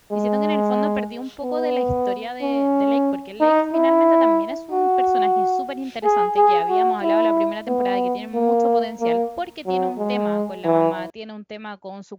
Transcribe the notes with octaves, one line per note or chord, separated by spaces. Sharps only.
G#3
B3
C#4
D#4
E4
F#4
G#4
G#4
F#4
E4
B3
A#3
A#3
F#3
G#3
E3